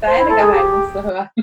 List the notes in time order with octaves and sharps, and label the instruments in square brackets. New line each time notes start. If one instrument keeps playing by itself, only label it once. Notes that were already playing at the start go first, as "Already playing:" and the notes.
[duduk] C5
E4
A4
G#4
G4